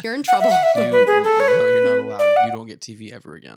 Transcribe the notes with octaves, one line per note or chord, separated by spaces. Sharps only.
F#5
E5
F#5
E5
D5
B4
G#4
A4
C#5
B4
D5
F#5